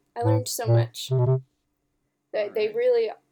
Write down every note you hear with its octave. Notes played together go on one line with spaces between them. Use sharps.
A2
A#2
C3
B2
C3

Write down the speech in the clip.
I learned so much. They, they really